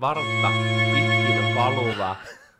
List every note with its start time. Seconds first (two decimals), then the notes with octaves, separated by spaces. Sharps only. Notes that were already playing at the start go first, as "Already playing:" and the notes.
0.14 A2 F4 C#5 C#6